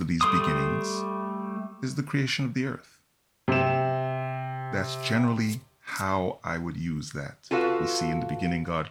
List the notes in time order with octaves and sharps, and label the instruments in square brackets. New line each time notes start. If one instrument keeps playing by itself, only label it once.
[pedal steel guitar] G3 A3 C6 D#6
[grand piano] C3 E7
[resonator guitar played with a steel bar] F4 F#4 A4 B4 F5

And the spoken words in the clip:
of these beginnings is the creation of the earth. That's generally how I would use that. We see in the beginning God